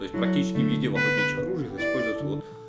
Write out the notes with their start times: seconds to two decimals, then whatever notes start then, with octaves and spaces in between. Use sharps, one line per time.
0.14 F#3 E4
0.55 D3 A3
0.96 B3 B4
1.37 B4
1.79 E4 D5
2.20 D3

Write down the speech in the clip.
То есть практически везде в охотничьих ружьях используется вот